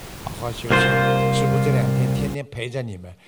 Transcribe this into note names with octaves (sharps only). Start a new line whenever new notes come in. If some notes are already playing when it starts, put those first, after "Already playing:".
C2 A#3 F4 C5